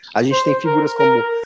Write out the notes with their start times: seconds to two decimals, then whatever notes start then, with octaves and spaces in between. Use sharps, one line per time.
0.32 C5
0.65 A#4
0.99 A#4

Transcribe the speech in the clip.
A gente tem figuras como